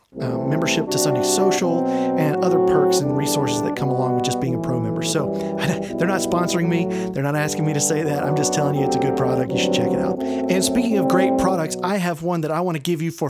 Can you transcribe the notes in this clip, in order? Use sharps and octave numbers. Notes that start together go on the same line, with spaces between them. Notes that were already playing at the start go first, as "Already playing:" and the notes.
C2 C3 E3 A3
C3 G3 D4 F#4
B2 F#3 C4
A2 F#3 C4 F#4
E2 D3 G3 D4
B2 G3 B3 F#4
B1 A2 E3
F#2 E3 G3
B1 B2 G3 B3 E4
A1 A2 F#3
G2 D3 G3
F#2 F#3 B3 D4 F#4
D2 D3 F#3 C4 G4
A1 G2 D3 F#3 C4
F#2 F#3 A3 C4
A2 G3 C4
B2 F#3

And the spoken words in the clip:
um, membership to Sunday Social, and other perks and resources that come along with just being a pro member. So they're not sponsoring me. They're not asking me to say that. I'm just telling you it's a good product. You should check it out. And speaking of great products, I have one that I want to give you for